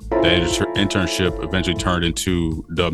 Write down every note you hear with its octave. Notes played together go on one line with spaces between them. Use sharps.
C#4 E4 F4 A4 C5 A#5